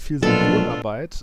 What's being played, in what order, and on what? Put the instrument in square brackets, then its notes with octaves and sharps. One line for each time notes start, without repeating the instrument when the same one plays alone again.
[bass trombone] A#1 [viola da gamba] B2 D4 F4 [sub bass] F#3 [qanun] A4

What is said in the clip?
viel Synchronarbeit.